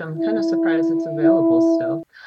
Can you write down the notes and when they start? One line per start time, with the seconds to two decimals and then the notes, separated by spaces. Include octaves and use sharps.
0.15 E4
1.22 E4